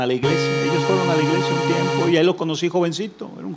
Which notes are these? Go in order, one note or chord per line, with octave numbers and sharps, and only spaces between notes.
C#3 A#4